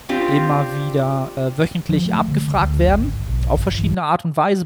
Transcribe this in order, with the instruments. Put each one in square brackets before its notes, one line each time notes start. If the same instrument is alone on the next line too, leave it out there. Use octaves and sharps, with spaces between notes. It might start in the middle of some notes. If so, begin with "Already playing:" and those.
[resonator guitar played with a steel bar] C4 D4 F4 G4
[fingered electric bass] F3
A3
D3
D2
G#1
B1
G1
E3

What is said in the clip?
immer wieder äh, wöchentlich abgefragt werden auf verschiedene Art und Weise.